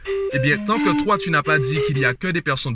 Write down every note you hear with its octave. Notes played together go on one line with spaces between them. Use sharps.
G4
C5
G#3
D4
G4
G4
G#4
G4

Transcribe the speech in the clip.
Eh bien, tant que toi, tu n'as pas dit qu'il y a que des personnes